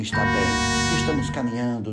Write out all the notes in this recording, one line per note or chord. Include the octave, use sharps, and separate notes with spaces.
G1 D2 G#2 A#3 F#4 B5 G6 A#6